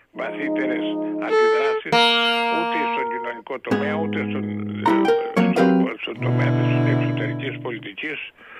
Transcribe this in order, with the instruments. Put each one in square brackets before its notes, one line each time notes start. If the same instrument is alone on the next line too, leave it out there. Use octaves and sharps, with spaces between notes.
[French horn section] F3 G#3 D#4
[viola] A4
[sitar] A#3
[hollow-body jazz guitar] G#2 B3 G#4
G3 E4 A#5
A#4 G5
F2 F#3 A#3 C#5
F#3 C4 G4 A#4 B4 F5
[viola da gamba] B2 D3 E4